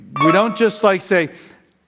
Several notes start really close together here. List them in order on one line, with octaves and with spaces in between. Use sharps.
D6 C#6 D#5 E6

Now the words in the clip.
we don't just like say,